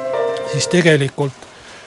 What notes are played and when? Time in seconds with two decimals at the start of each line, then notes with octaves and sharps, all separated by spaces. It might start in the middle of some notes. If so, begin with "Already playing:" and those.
Already playing: C3 C4 C5 E5
0.13 A#4 D5
0.29 C5
0.45 A#4
0.61 A#4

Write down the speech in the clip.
siis tegelikult